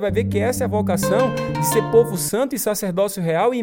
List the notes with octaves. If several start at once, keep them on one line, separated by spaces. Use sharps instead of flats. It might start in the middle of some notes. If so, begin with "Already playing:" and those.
Already playing: C5
G2
D4
G2
G3
D3 C5
C5
A#3
C5
D3
A#4
D4 F4
D3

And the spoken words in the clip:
vai ver que essa é a vocação de ser povo santo e sacerdócio real em